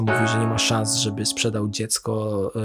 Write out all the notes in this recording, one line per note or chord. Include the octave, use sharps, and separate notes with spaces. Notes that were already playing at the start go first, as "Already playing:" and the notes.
A3 C#4 D#4 F#4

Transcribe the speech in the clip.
mówi, że nie ma szans, żeby sprzedał dziecko